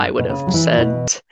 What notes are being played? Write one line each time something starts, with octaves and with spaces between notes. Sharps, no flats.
B2
C#3
F#3
E3
B2